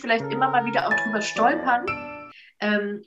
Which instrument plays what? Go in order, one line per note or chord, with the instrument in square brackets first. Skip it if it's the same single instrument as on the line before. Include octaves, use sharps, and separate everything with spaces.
[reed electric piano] C#3 A4 [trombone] A#4
[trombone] E3 [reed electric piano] C#5 B5 [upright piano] G#5 [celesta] A6
[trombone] F2 [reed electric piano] F#3 B3 [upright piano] D5
[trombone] D4 [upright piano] E6 D7 E7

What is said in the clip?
vielleicht immer mal wieder auch drüber stolpern. Ähm,